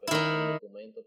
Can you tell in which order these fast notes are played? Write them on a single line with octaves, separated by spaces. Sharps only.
E4 D#3 D#4